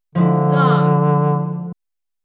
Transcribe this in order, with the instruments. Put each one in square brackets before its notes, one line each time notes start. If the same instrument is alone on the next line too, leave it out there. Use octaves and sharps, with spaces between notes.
[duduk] D3 [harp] F3 G#3 E4